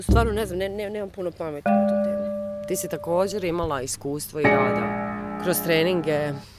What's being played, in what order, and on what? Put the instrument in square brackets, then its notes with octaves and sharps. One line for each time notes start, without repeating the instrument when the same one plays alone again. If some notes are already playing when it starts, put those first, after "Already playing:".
[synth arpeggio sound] C2 G#2 C3
[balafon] G#3 G5 [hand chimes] D5
[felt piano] A#1 G#3 D5 G#5 A#6 C#7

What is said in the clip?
stvarno ne znam, ne, ne, nemam puno pameti na tu temu. Ti si također imala iskustvo i rada kroz treninge